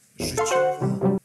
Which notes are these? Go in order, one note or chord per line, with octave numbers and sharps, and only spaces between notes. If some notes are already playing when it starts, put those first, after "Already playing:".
G#1 E2
A4 F5 C6
F#4 C5 F#5
A1 C3 G3
G2 C3 F#3 G3